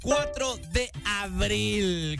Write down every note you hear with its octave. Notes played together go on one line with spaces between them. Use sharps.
D5